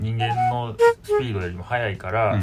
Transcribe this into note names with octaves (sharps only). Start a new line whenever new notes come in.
F#5
G#5
F#5
A#4
G#4